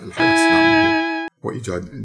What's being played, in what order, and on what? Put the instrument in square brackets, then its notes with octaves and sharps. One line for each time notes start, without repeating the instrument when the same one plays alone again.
[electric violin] E4 G#5